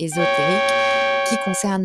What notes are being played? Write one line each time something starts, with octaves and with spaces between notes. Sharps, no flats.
C#5 G5